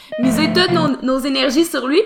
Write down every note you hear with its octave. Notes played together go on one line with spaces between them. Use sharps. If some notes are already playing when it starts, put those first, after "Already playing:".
D#5
G#2 F3 A3 E5
D#5
E5
C3 F3 A#3 F5